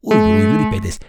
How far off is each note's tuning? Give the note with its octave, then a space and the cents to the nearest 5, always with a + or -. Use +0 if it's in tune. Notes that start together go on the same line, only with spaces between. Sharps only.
A3 -40